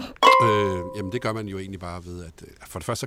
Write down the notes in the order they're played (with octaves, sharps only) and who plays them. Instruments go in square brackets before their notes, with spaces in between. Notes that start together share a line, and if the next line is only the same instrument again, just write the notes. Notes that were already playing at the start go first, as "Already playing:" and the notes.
[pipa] C5 B5 C#6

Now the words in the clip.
Øh, jamen det gør man jo egentlig bare ved, at øh, for det første så